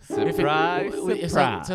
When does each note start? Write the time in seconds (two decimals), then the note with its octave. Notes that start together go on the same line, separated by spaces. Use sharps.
0.10 D4 E4 G4 G#4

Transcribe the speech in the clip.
Ich Surprise, finde- und ich- Ich habe surprise.